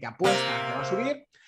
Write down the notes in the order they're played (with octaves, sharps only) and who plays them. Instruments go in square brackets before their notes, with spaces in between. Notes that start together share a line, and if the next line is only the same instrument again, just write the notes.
[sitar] C3 A#3